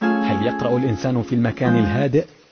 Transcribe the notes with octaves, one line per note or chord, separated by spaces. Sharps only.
A3 C#4 F4 G#4 G#5 E6
G#4
F3 G#3 G6